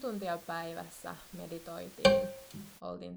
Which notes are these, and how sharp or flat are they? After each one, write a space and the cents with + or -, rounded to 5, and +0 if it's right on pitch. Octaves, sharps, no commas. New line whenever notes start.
C5 +40 G5 +0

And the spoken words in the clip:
tuntia päivässä meditoitiin. Oltiin